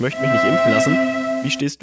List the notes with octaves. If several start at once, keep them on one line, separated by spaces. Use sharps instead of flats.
C4 E5